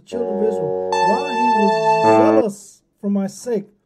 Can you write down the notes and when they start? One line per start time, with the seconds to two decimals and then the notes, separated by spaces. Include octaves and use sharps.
0.12 F#2
0.92 A5
1.54 A3
2.03 A2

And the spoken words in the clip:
children of Israel, while he was zealous for my sake